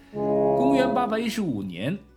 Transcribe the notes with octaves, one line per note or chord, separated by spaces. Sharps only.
C#2 C#3 E3 G#3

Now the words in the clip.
公元八百一十五年